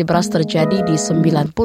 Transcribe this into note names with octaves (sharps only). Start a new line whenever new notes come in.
G#3 A#3
G#3 A#3 G#4 B4 D#5 E5
G#4 D#5 F5
F3 G3 A3 B3 D4 E4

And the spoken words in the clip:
beras terjadi di 90